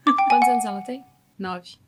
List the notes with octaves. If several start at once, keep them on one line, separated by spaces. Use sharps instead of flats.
D6
G5
G#5
F#5